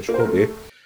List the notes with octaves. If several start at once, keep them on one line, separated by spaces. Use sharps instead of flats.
A#3
C5
A#4
A3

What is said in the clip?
esconder